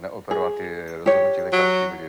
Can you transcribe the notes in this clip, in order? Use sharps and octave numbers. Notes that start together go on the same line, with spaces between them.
G#4
G4 C#5
F#3